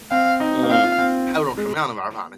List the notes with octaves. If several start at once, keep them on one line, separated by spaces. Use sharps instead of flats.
C4 F5
D#4
A#3
C4 F5
F4
C4
G#3